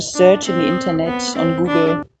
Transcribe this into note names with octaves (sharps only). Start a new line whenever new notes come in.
D4
C4
B3
C4
D4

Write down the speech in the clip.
search in the internet on Google